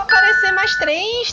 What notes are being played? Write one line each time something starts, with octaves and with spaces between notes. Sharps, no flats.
F#6 A6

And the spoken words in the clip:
a aparecer mais três,